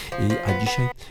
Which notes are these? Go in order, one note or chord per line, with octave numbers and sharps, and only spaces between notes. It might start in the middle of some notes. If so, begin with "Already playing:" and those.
F3
F3
B3
B3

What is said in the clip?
A dzisiaj